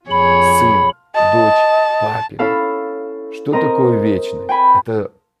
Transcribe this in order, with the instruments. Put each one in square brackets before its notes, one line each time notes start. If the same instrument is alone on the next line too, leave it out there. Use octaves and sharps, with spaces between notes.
[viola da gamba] F2 G#4 C#5 [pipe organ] B5
[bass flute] D#5 [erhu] A5
[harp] C#4 E4 A4 F5 A5
C4 A#4 D#5 A#5
G5 G#5 B5